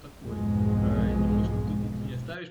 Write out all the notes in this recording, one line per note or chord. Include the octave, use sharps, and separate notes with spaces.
B1 F2 G#2 B2 F3 G#3